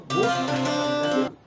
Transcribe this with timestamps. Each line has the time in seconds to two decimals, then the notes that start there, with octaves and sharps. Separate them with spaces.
0.10 C3 G4
0.23 F4
0.29 F3
0.35 C4
0.47 C3 D4
0.56 C4
0.65 F3 D4
0.84 C3
1.03 F3
1.11 C4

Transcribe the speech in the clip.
Busca una capacitación.